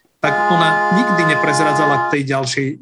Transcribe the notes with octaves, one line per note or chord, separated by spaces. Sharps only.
G#3 F4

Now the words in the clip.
tak ona nikdy neprezradzala tej ďalšej